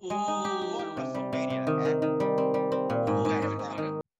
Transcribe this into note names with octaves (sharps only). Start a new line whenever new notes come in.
G#3
D#4
G4
G4
G4
C3
G3
C3
C3
D#3
D#3
D#3
G3
C4
G3
C4
A#2
G#2
G#2
G#2
G#2
D#3